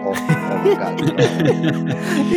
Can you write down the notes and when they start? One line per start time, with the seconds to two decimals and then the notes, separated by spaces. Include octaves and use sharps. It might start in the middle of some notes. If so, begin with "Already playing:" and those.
Already playing: G#3 B3
0.29 E3 G#3 B3 B4
0.43 A#4
0.56 A4
0.71 A#4
1.10 E3 G#3 B3
1.92 E3 G#3 B3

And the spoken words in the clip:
Oh, oh my God. No.